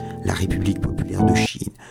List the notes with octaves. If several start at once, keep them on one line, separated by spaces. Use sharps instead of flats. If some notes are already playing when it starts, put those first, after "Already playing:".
Already playing: E2 B2 A3 G5
G1 F#2 E3
A1 A2 E3 A3 C4 F#5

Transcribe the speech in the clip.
la République populaire de Chine